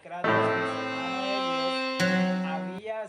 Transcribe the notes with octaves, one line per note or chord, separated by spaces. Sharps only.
A2 A3 C4
F#3